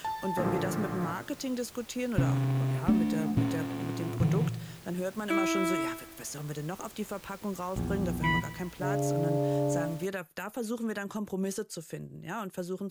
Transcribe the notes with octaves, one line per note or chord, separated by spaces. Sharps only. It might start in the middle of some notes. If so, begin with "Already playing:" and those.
A5
A1 A#2 D3 F3
C3 C#4
A3 D4
A#2 C#4
A#2 D3 E3
E4
A#1 E2
E3 B5
C#3 D4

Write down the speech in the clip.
Und wenn wir das mit dem Marketing diskutieren oder auch ja mit der mit der mit dem Produkt, dann hört man immer schon so, ja, was sollen wir denn noch auf die Verpackung raufbringen? Dafür haben wir gar keinen Platz. Und dann sagen wir, da, da versuchen wir dann Kompromisse zu finden, ja, und versuchen